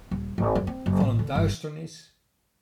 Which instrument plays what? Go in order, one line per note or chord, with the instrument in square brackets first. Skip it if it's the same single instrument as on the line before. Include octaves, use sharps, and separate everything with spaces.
[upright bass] D#1
G#1
F#2
C4
F#1
A1
D3
G1